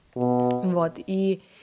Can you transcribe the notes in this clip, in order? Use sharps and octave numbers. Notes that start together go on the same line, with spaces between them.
B2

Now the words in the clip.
Вот, и